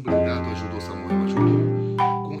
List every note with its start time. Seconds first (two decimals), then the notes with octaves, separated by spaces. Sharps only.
0.08 F2 E4 G#4 D#5
1.10 G3
1.37 A#2 E3 D4 F4
1.99 F#5 G5 B5